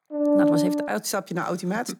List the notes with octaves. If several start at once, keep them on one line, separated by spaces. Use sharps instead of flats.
D4